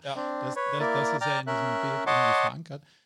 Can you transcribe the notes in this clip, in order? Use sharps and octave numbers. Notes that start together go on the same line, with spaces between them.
C4 D4
B4 C#5
A#3 E4 A#4 D5
D5 G5 A#5 D6 F6
C#4 A#4 E5 F#6
C#5 D#5 F#5 A5 C6 D6